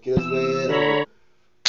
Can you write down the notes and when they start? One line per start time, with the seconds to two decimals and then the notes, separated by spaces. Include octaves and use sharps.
0.16 E3 B3 C4 E6
0.68 D3 C#5 A#5 B5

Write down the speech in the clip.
¿Quieres ver